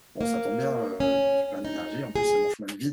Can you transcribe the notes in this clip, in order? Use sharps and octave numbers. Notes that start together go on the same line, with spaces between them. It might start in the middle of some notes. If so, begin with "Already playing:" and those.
A#3
C#4
D#4
G#4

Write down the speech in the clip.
Bon, ça tombe bien, euh, j'ai plein d'énergie, en plus c'est mon chemin de vie,